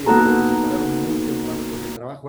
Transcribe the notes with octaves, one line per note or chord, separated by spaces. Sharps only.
A#3 B3 D#4 F#4 A4 A#5